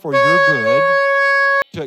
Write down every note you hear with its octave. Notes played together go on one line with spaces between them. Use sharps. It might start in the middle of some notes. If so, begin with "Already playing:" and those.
C#5
C#5